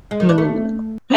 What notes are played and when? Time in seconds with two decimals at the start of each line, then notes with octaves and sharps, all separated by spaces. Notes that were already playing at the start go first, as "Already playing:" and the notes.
0.11 G#3
0.20 D#3
0.29 D4
0.38 A3